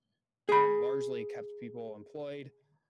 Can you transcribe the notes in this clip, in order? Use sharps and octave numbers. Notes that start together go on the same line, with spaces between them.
G#4 B5